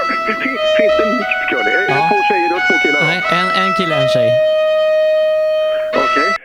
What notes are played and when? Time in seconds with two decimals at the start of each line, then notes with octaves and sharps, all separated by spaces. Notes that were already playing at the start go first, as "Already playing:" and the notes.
Already playing: E5
0.55 D#5
0.88 E5
1.21 F#5
1.56 F#5
1.88 G#5
2.56 F#5
3.23 E5
3.90 D#5
5.92 E5